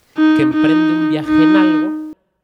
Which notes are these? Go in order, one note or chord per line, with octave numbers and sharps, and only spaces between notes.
D#4
D#4
D#4